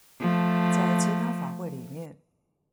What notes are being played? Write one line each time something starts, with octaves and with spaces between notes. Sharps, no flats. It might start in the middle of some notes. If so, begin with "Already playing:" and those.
F3 A3